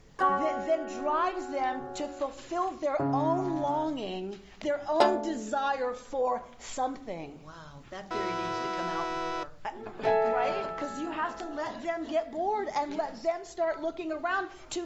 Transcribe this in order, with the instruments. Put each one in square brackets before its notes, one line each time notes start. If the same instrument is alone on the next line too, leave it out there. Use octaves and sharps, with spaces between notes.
[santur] C#4 F#4 C#5
[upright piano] C#3
[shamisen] A3 D4 F4
[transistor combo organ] E4 F#4 B4
[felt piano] A4 E5 G#5